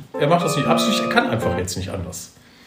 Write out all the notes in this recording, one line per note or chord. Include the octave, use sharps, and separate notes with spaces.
C4 A4
G#4 D5 D#6
F3 A#3 E5
F2 A4 C5 G5